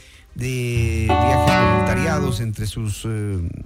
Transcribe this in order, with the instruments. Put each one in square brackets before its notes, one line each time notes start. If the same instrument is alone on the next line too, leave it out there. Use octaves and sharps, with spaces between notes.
[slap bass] E2 A2 A3
[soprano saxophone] D4 [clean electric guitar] F#4
[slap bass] B2 [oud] F#3
[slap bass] D#2 G#2 G3